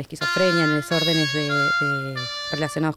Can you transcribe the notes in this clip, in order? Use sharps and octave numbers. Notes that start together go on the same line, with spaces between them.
F4
C#5
F5
D5